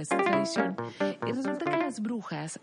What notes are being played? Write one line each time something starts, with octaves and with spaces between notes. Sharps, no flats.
G3 A#3 C#4 F4
G4
F4
C#3 E4
G3 A#3 C#4
A#2
G3 D4
A#2
G3 D4
D3 F4
E4
F4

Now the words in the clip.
esta tradición. Y resulta que las brujas,